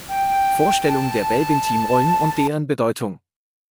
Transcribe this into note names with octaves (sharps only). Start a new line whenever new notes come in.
G5
A5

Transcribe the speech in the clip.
Vorstellung der Belbin-Teamrollen und deren Bedeutung.